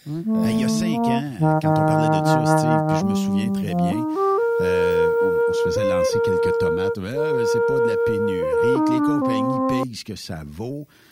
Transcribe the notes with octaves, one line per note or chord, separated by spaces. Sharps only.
A3
A#3
D#3
D#3
G3
D#3
F3
D#4
G4
A#4
C5
A#4
A#4
C5
A#4
D#4
D4
C4